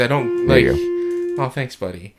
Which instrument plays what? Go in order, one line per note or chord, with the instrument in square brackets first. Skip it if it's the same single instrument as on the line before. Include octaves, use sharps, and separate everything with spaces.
[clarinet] F4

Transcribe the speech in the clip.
I don't like. Oh, thanks, buddy.